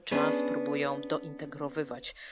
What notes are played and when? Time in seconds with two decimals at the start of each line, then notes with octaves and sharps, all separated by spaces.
0.11 B3 C#4 D4 G#4 B4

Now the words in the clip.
czas próbują dointegrowywać